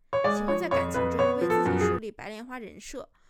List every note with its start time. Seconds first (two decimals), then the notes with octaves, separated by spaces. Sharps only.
0.13 C#5
0.24 G#3 D5
0.48 F3 C#5
0.71 F2 C#5
0.94 F2 B4
1.19 B3 C#5
1.41 F3
1.50 A4
1.66 F#2
1.81 G#4